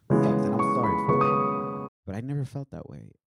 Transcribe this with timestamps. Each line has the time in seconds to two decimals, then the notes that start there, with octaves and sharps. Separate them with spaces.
0.10 C#3 E3 G#3 B3
0.59 C#6
0.83 B5
1.08 C#3 G#3 B3 C#6
1.21 D#6
1.32 C#6